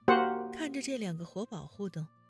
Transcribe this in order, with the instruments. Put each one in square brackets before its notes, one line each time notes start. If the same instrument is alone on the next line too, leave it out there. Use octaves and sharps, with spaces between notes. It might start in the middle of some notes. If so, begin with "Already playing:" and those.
[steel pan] A#3 F#4 G4 C5 F#5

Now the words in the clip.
看着这两个活宝互动，